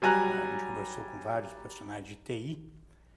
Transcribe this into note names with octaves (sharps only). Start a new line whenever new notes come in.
F#3 G3 G#5 A#5 F#6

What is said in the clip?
A gente conversou com vários profissionais de TI,